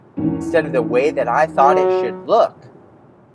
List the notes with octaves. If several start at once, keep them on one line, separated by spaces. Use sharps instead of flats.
E2 D#3 C#4
F#3